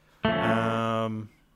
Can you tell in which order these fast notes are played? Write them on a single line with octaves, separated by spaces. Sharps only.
A3 F3 C#4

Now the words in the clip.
Um,